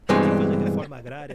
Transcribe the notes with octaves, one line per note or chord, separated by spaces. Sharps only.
G2 B2 E3 G#3 C4